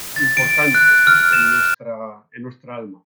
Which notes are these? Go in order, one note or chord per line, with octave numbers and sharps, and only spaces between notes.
A6
D7
F#6
F6
E7